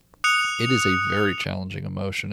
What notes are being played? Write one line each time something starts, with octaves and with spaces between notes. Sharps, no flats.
D#6 F#6 C#7 F7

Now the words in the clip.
it is a very challenging emotion.